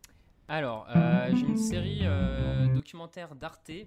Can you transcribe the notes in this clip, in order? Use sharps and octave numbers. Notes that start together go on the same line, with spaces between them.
E3
F#3
B3
A3
G1
F#2
A#1
C2
C3